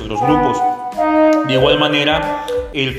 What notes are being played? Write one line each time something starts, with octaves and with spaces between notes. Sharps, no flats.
G#5
B3 G5
F#5
D#4 F5
D#5
D5
C5
B4
C5
D4
B4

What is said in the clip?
otros grupos. De igual manera, el